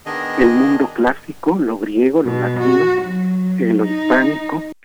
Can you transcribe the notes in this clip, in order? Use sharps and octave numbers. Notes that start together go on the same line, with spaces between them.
D#3 B3 D4 G#4 D#5
B2
F#4
F#3
D#4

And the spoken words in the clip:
el mundo clásico, lo griego, lo latino, eh, lo hispánico